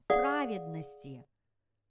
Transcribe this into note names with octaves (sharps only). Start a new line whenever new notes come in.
G#4 D5 F5 F#5 D#6